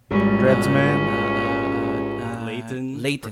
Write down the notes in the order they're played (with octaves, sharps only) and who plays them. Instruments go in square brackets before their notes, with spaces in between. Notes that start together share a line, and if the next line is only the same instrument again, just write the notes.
[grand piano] G#1 G3 [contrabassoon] C#2 [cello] C#4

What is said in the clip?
Dreads Uh, man. Uh, uh, uh, uh, Layton, Layton.